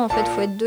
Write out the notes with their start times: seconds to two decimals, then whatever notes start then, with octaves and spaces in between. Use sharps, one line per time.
0.10 A#2 A5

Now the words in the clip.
En fait, il faut être deux.